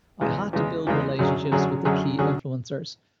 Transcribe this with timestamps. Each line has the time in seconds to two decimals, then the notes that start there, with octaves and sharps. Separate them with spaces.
0.21 E2 C#3 G#3
0.53 E2 C#3 G#3
0.87 E2 C#3 G#3
1.19 F#2 D3 F#3 C#4 G#4
1.52 F#2 D3 F#3 C#4 G#4
1.85 F#2 D3 F#3 C#4 G#4
2.19 D3 F#3 C#4 G#4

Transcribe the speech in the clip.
I had to build relationships with the key influencers